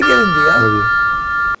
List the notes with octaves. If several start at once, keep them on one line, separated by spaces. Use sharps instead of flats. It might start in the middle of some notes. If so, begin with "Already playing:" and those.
D6 F6 A6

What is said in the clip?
gelindi ya. Tabii.